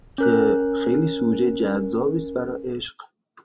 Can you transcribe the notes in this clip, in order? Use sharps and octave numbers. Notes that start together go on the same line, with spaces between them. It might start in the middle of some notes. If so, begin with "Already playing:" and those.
C#4 A#4 F#6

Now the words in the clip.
که خیلی سوژه جذابی است برای عشق.